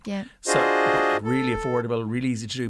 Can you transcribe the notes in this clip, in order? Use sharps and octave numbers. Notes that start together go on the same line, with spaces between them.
D4 F4 F#4 G#4 C5 D#5
A4